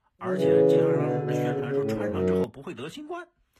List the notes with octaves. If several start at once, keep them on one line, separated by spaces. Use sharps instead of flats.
F#3
C#3 E3
B2
C#3
B2 D3
C#3
B2 D3
C#3
C#3
A2
G#2
F#2